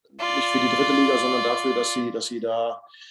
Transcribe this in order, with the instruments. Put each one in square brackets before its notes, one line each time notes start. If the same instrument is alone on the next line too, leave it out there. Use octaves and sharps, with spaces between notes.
[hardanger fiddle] F4 D5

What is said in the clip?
nicht für die dritte Liga, sondern dafür, dass sie, dass sie da